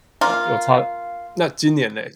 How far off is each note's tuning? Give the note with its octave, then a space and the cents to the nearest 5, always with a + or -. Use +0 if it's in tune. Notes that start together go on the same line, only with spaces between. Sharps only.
A#3 +0 F4 -5